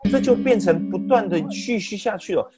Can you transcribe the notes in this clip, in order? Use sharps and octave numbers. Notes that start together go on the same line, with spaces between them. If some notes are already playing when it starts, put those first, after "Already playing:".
G3 G#3 A#3 C#4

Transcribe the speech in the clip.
这就变成不断的继续下去了。